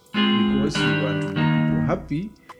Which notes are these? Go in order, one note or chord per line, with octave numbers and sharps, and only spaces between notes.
G#3 C4 F4 G#4
D#3 G3 D4
D#3 A#3 D#4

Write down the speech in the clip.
because you want to make people happy